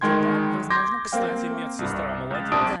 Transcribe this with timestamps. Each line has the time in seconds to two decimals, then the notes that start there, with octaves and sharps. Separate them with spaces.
0.01 D2 D#3 G#3 G5 C6 G#6
0.70 C6 D6 G6 G#6 A#6
1.12 A#3 C4 F5 G5
1.79 C2 G2
2.31 C#2 A6
2.51 A#1 C3 D4 A5 D#6 D7